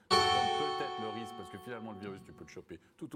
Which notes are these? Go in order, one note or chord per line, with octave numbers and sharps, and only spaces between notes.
F#4 A4 G5